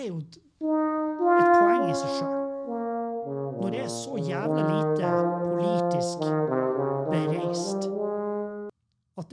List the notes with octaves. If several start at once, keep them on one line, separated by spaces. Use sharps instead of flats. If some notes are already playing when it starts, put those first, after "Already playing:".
D#4
F4
C#4
A#3
C#3
A#2
C#3
D#3
F3
F3
D#3
C3
C#3
D#3
F3
G3
G#3